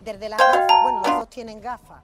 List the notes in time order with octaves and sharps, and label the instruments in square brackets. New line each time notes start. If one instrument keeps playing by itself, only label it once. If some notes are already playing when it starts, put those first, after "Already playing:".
[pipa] C5 F5 G5 [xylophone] G#6
[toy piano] F#4 D#5 G5 [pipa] F5
[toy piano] A5 [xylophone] A#5
[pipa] B3 D4 F4